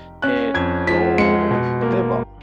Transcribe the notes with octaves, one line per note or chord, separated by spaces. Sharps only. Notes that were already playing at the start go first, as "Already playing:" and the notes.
C#4 F#6
F2 G#6
F3 B6
G#3 C#7
B2
A#3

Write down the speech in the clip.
えっと、例えば、